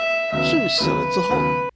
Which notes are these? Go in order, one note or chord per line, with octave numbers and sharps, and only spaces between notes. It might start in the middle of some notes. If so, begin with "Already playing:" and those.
Already playing: E5
D#2 C#3 F#3 B3 E5
D#2 C#3 F#3 B3 B4
D#2 C#3 F#3 B3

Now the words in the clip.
舜死了之后，